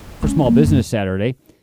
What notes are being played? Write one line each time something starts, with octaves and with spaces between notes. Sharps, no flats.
G#3 C#4
D#3 A#3
F#2 A3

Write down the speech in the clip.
for Small Business Saturday.